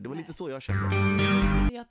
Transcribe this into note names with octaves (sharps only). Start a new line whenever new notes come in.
G2
G3
D#3 G3
G1 G2